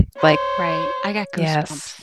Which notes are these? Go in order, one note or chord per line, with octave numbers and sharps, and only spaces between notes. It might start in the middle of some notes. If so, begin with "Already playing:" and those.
C5 C#5